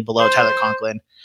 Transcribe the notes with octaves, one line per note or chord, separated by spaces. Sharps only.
C5